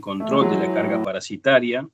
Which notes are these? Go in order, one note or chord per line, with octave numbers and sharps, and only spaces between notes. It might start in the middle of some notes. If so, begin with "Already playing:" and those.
A3
G#3
E3 F#3
A2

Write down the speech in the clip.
control de la carga parasitaria.